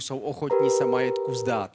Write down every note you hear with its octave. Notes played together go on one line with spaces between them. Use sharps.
G4 A#4 B4 A#5